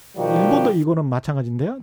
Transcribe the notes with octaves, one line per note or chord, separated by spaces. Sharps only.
B2 D#3 F3 G3 F#4 G4